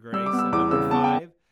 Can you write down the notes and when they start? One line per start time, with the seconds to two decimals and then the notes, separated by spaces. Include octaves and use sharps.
0.13 G3 E6
0.26 D6
0.33 B3
0.39 E6
0.52 E2 D6
0.71 C#3 E6
0.91 B3 A5
1.04 G5